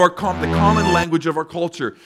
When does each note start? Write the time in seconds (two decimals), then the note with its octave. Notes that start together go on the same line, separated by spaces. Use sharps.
0.19 E2
0.62 A5